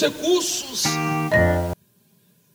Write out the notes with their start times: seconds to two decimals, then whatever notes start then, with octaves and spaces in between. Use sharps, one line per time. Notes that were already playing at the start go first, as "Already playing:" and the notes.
0.85 D#3 A#3 G4
1.32 F2 D4 D#5 A#6